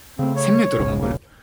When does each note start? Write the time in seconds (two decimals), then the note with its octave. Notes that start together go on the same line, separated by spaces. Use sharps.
0.19 C#3 A3 C4
0.37 C#5
0.78 D#1 B1 C#3
1.02 A#3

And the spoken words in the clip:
1000メートル潜る、